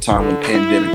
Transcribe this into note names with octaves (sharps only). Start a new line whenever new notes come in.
D3
E4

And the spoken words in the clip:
time when the pandemic